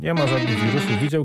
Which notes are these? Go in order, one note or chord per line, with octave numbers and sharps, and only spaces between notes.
D#4
E4
D#4
A3
G#3
G3
G3
G#3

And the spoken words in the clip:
nie ma żadnych wirusów. Widział